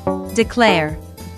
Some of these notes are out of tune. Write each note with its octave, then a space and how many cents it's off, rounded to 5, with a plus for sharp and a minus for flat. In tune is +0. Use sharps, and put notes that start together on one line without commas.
F#3 +25 C#4 +40
D#4 +0 A4 +30